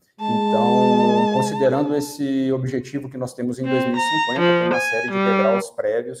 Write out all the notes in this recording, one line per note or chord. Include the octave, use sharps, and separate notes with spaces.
G#3 A5
C4
A#5
F3
G#5
G3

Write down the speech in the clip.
Então, considerando esse objetivo que nós temos em 2050, tem uma série de degraus prévios